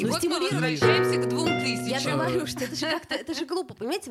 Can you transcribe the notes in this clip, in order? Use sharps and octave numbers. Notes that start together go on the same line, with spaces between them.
B2 A4 A#4
F5